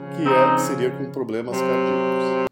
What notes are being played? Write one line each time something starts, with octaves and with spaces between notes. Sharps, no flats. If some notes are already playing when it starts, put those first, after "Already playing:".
Already playing: C#3 F3
C4 D#4
C3 F#3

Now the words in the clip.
que, é, que seria com problemas cardíacos.